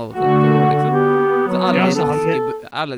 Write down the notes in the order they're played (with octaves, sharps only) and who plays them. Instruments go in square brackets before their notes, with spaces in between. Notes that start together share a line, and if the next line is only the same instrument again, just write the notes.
[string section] D3 A3 F#4
[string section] B3 [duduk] G4
[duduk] F#3
A4